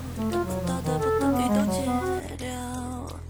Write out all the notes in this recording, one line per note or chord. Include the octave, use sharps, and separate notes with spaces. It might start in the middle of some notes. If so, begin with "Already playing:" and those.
A3
F4
F#3
F3
D#3
A4
C#4
B3
G#3
F#3
B3
F#4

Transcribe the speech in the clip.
得不到的不得已都戒掉。